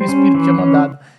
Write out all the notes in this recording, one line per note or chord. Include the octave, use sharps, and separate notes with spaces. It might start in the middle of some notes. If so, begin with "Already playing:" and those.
Already playing: G3 C5
C#4
E3
C#4